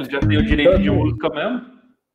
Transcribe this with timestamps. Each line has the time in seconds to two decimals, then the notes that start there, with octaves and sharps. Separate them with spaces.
0.22 G#2
0.39 A3
0.51 D4
0.72 F3 G3
0.88 E2 A#2